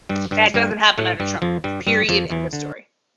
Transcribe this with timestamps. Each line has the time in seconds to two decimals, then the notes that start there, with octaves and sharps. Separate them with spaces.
0.09 G2 G3
0.31 G2 G3
0.54 G2 G3
0.98 A2 A3
1.20 G2 G3
1.42 F2 F3
1.64 G2 G3
1.87 G2 G3
2.09 F2 F3
2.30 E2 E3
2.53 D3